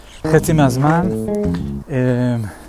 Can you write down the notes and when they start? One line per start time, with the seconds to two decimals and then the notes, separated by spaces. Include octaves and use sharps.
0.25 D#3
0.36 G1
0.48 A#1
0.67 C3
0.86 E3
1.03 A2
1.28 G#3
1.45 F2
1.60 C#2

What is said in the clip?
חצי מהזמן. אמ,